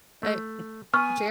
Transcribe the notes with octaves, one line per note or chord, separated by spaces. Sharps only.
A3
B3 G#5 C#6 F6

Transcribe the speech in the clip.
Hey, Jay